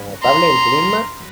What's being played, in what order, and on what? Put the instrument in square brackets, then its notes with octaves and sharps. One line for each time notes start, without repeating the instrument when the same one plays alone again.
[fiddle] A#5 C6